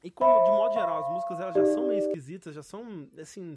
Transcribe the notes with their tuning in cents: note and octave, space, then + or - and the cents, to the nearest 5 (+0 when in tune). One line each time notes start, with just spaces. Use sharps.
C5 +20 E5 +0 B5 +0
F5 -35 C#6 -25
D#4 +0 G4 +0 D5 +15